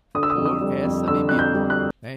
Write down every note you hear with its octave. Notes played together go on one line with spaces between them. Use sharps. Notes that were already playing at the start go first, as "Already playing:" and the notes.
D3 D#6
E6
D#6
F2
D#6
G3
F2
D3 E6
F2 F#6
G6
G3
F#6